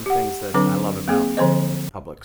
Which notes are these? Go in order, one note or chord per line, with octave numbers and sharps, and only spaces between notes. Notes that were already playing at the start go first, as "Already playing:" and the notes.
G4 F#5
D3 F#3 C4 D4 B4 D6
A#3 C4 G#4
D3 F3 C4 C5 D#5